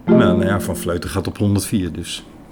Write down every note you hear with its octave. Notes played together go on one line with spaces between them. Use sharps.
F3 A3 F4 G4 G#4 D#5